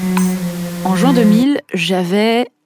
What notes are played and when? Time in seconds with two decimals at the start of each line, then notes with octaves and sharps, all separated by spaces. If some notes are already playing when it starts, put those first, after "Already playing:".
Already playing: F#3
0.34 F3
0.92 F3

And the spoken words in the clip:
En juin 2000, j'avais